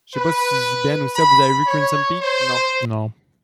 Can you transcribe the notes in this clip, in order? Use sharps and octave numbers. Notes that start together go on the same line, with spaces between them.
B4
B5
C#5
C5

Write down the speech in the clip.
Je sais pas si Ben ou ça, vous avez vu Crimson Peak? Non. Non.